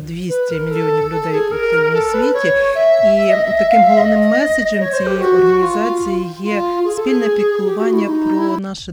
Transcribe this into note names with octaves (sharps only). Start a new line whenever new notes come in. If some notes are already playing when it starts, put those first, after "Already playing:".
B4
A#4
A4
A4
G#4
A#4
A4
B4
C#5
E5
E5
D#5
E5
E5
F5
E5
D#5
C#5
C5
G4
F#4
F4
F4
G#4
A4
G#4
G4
F#4
E4
D#4
E4